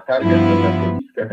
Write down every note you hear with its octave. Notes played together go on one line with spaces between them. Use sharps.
G2 F3 B3 E4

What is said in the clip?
targach, na targowiskach,